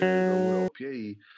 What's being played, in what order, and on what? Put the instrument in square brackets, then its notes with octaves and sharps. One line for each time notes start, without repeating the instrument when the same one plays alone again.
[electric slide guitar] F#3